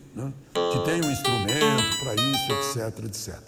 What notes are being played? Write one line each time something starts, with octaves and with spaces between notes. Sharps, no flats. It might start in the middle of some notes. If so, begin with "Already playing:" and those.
F2
F5
G4
B5
A3
E4
B5
D#5
G5
C#3